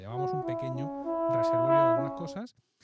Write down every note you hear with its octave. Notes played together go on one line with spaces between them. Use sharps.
F#4
E4
C#4
E4
E4
C#4